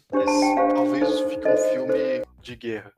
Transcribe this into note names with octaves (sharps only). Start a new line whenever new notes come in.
D4 G4 C5
A5
G5
D4 G4 C5 F5
D#4 A4 C5
D#4 A4 C5 D#5
D#4 A4 C5